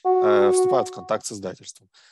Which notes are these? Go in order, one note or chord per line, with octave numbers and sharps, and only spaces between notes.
F#4